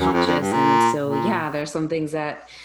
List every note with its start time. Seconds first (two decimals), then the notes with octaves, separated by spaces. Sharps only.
0.01 F#2
0.13 F2
0.26 F2
0.40 G2
0.52 A#2
1.02 A#2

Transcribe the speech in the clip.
conscious and so yeah there's some things that